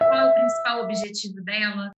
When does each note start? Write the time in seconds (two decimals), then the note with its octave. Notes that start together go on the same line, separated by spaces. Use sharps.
0.01 E5